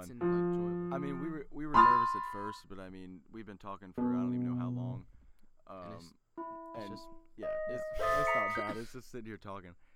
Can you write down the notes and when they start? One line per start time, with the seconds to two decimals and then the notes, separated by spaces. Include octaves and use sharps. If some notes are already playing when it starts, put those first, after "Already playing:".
0.21 F3
1.74 B5 C6 D#6 F6 A6
3.98 B2
6.38 E4
7.43 D#5
7.99 A4 C5 E5 D#6 A6
8.27 A#5 D#6 B6 C#7
8.55 G6